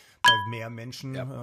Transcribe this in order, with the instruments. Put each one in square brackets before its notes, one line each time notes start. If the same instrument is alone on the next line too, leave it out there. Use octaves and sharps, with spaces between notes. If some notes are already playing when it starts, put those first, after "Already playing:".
[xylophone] B5 G#6 G7